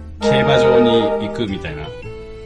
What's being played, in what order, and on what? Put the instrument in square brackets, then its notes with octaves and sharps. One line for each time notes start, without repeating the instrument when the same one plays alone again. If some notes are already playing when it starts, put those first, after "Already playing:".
[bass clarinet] G#3 [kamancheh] A#4 D#5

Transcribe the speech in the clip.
競馬場に行くみたいな